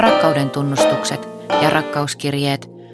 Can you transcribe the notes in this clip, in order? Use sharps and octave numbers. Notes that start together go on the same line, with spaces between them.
C4 D#4 G4 D5
A3 D#4 A4 C5 D#5
G3 D4 A4